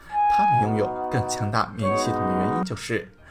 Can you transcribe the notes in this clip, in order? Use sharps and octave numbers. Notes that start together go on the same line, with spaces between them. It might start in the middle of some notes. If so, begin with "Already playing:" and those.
G#5
B3 D#4 F#4
G#3 B3 D#4 F#4 C#5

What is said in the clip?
他们拥有更强大免疫系统的原因就是，